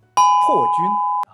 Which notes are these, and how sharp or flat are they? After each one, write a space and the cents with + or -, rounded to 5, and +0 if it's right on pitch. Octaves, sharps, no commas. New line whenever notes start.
G#5 +0 B5 +30